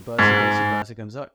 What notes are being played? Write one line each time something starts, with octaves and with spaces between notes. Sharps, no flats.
G#2